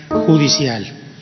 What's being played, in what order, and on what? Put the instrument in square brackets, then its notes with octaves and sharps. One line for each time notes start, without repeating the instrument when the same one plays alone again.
[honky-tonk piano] A3 D#4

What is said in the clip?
judicial.